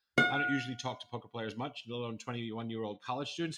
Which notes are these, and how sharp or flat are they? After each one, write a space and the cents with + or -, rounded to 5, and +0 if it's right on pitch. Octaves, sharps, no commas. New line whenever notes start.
F#5 -45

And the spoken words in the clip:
I don't usually talk to poker players much, let alone 21 year old college students,